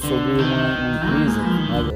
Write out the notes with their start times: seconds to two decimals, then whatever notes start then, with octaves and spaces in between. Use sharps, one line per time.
0.03 D3
0.38 D#3
1.09 A#3
1.28 G#3
1.45 F3
1.57 D#3
1.69 D3